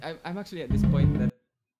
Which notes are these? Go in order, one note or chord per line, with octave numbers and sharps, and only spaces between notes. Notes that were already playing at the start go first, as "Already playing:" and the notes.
C#3 G#3
F3
D3 D4
G#3